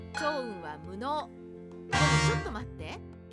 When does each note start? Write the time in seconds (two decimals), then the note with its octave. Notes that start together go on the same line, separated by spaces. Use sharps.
0.14 G#5 F#6
1.93 D#2 D3 A#3 G4 F5 C#6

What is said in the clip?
趙雲は無能。でもちょっと待って。